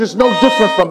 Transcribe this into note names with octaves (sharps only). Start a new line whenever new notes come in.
D#5 A#5